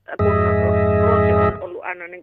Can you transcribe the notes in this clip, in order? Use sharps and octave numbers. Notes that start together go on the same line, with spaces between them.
F2 G#2 G#4 D#5 E5